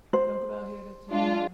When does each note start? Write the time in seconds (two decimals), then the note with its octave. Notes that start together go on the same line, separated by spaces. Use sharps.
0.13 C5
1.08 G#3 D4 F4